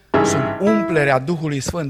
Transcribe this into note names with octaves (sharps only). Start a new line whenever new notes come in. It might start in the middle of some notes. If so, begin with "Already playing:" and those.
G#1 G2 C#3 E3 G#4 E5
E4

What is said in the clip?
sub umplerea Duhului Sfânt.